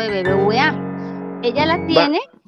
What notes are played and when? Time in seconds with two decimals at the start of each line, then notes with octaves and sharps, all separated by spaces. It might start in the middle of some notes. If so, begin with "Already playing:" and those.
Already playing: C#3 F#3 C#7
0.09 B6
0.25 F#1 F#2 C#3 G#3 A6
1.56 F#1 F#2 C#3 E3
1.72 C#7